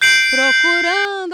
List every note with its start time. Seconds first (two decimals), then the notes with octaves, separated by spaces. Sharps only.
0.01 G6 C7 D7 F#7